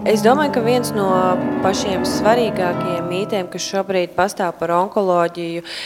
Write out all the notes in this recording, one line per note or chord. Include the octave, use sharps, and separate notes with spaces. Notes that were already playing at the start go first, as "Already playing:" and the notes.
Already playing: G2 G#3
D3
G2
G2
D3
D2
D#3
D2 B3
C3
D4
B2 C#4
C#4
E2
C4
E2 C#4
C#4
B2
D4
D2 D#4
E3
D2
C3
E3 E4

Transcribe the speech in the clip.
Es domāju, ka viens no pašiem svarīgākajiem mītiem, kas šobrīd pastāv par onkoloģiju,